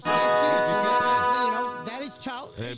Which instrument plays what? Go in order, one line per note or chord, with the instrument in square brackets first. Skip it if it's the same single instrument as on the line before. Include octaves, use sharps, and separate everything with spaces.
[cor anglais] B3 [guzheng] D#4 F#4 G#4